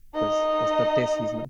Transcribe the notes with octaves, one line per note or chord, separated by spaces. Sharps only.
D#4 D#5